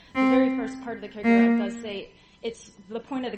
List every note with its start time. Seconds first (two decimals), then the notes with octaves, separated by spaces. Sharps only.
0.15 C4
1.23 A#3